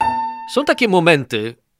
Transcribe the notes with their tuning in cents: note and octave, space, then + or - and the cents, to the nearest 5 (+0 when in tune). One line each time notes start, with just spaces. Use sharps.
A5 +25